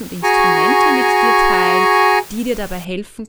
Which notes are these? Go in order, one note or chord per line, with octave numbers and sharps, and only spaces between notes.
F#4 G#4 G#5 A#5 C#6